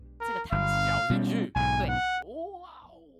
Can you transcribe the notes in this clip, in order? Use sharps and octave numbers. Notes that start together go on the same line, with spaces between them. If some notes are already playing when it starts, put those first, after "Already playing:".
A#4
G1 F5
B2 G3 C#4
B1 G#2 G#5
F#5